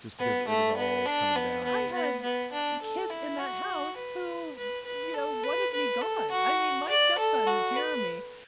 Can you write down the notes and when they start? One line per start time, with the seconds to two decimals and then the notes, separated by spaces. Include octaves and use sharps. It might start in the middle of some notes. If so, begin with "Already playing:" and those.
0.19 B3
0.48 A3
0.77 B3
1.06 D4
1.36 B3
1.64 B3
1.93 B3
2.22 B3
2.52 D4
2.81 A4
3.10 E4
3.39 F#4
3.97 B4
4.56 B4
4.85 B4
5.14 A4
5.43 B4
5.73 B4
6.01 A4
6.31 F#4
6.89 D5
7.19 A4
7.47 F#4
7.76 B4